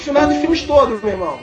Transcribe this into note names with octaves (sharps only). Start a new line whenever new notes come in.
D4 F#4